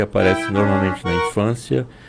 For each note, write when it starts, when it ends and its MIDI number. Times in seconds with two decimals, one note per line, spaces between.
0.19 0.49 64
0.19 0.49 79
0.53 0.94 61
0.53 0.94 62
1.05 1.27 70
1.05 1.27 78
1.05 1.27 85